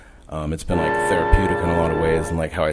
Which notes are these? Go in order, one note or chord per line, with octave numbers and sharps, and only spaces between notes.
G2 A#2 C#3 G3 A5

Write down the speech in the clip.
Um, it's been like therapeutic in a lot of ways, and like how I